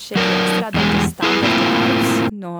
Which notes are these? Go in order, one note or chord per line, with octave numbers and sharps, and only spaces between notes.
F#3 A#4 C#5 D5
E2 G3 G#3
E4 G#4 B4
A2 A#3 C4 E4 F4